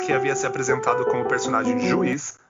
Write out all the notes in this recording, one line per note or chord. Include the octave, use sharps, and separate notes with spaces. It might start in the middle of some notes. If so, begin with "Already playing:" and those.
Already playing: F#4
G4
A4
B4
A4
G4
C4
B3
F#3